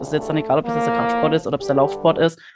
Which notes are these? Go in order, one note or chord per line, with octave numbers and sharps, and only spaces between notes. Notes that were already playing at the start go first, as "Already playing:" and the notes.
Already playing: D2 C#3 E3 G3
A3
A2 F3 A#3
G2 D3 G3 G4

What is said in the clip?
Es ist jetzt dann egal, ob es jetzt der Kraftsport ist oder ob es der Laufsport ist.